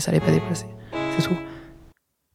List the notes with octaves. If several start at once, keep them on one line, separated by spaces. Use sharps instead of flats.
A2 F#3 A3 G#4
C#3 G#3 E4